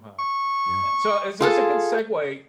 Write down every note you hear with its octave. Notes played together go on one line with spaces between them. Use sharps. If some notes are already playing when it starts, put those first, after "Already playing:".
C#6
F4 G#4 A4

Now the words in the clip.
high. Yeah. So, so that's a good segue.